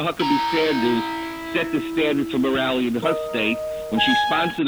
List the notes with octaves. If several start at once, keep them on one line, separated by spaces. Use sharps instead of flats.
E4 A#5
A#4 D#5
G#5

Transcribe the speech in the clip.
Huckabee Sanders set the standard for morality in her state when she sponsored